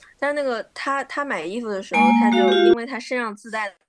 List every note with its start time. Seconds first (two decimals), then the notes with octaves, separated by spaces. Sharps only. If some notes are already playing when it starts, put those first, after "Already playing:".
1.94 G#3 A#3 G#5
2.32 G#3 F#4 F5
2.48 F4 G4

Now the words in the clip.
但是那个她她买衣服的时候，她就因为她身上自带的。